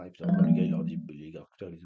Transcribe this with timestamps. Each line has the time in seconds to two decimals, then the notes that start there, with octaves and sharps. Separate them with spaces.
0.24 F3
0.29 G3
0.34 F#3
0.39 E3
0.44 A#3